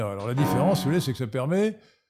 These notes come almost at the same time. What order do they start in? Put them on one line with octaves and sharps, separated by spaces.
F#2 D3 D#3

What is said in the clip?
Alors la différence, si vous voulez, c'est que ça permet